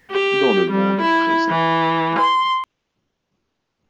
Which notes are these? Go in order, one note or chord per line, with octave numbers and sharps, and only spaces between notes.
G4
G3
E4
E3
C6